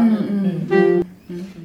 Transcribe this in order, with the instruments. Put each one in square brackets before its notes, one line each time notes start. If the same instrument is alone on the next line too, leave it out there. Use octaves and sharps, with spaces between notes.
[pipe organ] F3 [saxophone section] G4